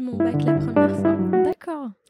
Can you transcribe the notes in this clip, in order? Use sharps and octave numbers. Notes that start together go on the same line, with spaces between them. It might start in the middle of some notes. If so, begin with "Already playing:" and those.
G2
E4
D3
E4
G2
G2 D4
G2
E4
F#3
F#4